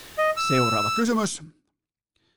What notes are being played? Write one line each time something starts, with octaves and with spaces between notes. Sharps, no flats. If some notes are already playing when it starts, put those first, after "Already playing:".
D#5
E6